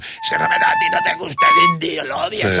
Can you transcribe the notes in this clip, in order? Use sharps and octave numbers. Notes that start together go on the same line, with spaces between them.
A5
C#6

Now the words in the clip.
se a ti no te gusta el indie, lo odias Sí.